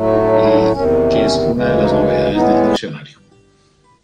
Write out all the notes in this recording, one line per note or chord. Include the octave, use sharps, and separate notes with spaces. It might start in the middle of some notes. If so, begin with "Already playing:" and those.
Already playing: A2 F#3 A3
D#4
D4
D#4
E4
D4
D4
E2 C3 D#3 C#4
C#4
D2 C#3 E3 G#3
D#4
D4
A2 E3 G#3 B3 D#4